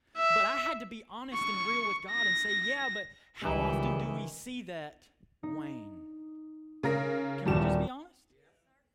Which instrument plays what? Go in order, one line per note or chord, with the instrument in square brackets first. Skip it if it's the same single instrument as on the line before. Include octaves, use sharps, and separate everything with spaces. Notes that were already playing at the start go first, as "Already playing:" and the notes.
[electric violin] E5
C#6
A#6
[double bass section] C#2 D#3 [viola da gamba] E3 [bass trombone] G3
[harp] D#4
[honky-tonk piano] C#3 A#4 A#6
[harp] D#1 G3 A5 [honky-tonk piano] E2 F#4 E7